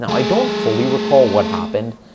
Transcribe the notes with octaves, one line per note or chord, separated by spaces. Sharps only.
A3 G#4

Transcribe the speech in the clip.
Now, I don't fully recall what happened